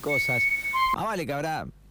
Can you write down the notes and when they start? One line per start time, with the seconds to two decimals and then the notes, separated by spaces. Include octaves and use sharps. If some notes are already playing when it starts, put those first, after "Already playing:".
0.09 C#7
0.74 C6